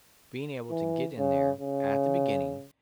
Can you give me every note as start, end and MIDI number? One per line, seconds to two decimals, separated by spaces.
0.71 1.07 52
1.19 1.50 49
1.61 2.68 49